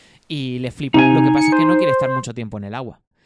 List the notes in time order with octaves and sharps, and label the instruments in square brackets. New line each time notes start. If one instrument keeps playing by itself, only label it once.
[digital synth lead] C3 [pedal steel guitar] D#4 G#5
[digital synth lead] C#7
C5